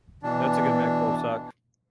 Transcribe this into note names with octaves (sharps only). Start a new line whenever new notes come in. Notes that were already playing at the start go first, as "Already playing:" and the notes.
B2 E3 D4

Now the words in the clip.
That's a good Matt Kolbsock.